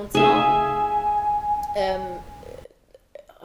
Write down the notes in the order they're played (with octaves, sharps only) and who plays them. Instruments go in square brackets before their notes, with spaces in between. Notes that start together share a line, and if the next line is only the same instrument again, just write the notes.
[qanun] G#4 E5 F5 [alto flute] G#5